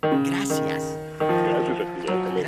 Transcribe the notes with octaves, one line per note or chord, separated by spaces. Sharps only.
D#3
C#3
D#3
D#3
F3
F#3